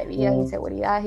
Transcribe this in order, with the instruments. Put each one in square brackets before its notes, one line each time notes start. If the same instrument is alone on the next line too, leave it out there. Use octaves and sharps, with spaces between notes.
[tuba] C3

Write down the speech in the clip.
de vida, inseguridades